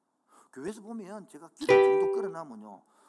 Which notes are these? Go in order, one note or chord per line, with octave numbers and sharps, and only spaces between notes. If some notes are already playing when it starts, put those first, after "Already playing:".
G4 B4